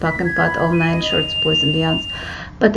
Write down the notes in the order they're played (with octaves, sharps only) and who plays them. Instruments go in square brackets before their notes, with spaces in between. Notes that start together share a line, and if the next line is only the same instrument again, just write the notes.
[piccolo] B6
G#6
B5
D#7
D#5
F7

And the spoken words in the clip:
POC and POD, all nine shorts, boys and beyonds. But